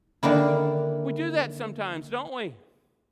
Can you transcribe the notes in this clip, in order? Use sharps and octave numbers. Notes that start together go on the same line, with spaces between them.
D3 D#3 A#3 E4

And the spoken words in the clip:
We do that sometimes, don't we?